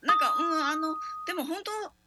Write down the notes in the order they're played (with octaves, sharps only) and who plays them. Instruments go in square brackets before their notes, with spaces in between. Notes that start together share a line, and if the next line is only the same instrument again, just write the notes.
[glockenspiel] D#6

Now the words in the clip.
なんか、うん、あの、でも本当。